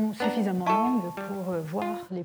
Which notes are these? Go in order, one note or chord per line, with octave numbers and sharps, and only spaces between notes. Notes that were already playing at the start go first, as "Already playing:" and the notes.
B3 D4 A#5
E4 A4 D#5 A5 C#6
G3
F4